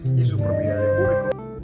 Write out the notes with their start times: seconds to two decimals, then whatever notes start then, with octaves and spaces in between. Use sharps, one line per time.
0.04 C3
0.16 B2
0.27 G#2
0.39 G2 D5
0.51 D#5
0.64 D#5
0.76 C5